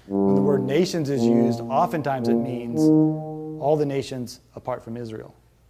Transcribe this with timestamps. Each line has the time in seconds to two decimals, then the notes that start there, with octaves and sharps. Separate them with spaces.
0.10 G2
1.15 A#2
2.20 A#2
2.72 D#3